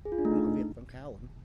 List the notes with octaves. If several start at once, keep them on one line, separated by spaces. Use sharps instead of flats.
G#4
F4
D4
A3
D#4